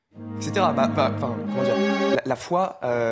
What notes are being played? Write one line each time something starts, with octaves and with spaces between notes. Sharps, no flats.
G#2 D#3 A#3
G#3 C#4 G4 C#5